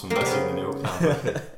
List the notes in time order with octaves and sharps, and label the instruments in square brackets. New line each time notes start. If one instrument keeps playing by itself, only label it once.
[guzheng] A#3
C4
C3
B3
C#3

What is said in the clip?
from Messi in the Nou Camp.